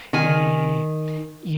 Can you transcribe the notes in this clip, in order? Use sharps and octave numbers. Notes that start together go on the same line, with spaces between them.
D#3 G#5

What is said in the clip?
eh, y